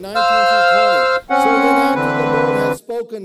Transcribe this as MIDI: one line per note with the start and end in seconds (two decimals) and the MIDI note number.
0.15 1.16 72
0.15 1.16 77
0.15 1.16 88
0.15 1.16 89
1.30 1.94 60
1.30 1.94 61
1.30 1.94 78
1.95 2.72 50
1.95 2.72 52
1.95 2.72 60
1.95 2.72 71